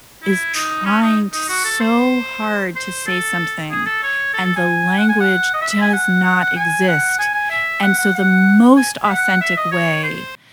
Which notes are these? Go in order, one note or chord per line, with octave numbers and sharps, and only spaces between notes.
E4
D#4
C#4
D#4
D#4
F#4
A4
C5
C5
A4
G#4
A4
C#5
A4
A4
G#5
F#5
G#5
F#5
D#5
E5
G#5
F#5
F#5
F#5
G#5
F#5
G#5
G#5
E5
F#5
F#5
F#5
G#5
E5
F#5
E5
D#5
C#5
C5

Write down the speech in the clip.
is trying so hard to say something and the language does not exist. And so the most authentic way